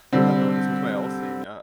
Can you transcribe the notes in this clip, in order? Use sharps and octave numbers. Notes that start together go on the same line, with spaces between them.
D3 G3 C4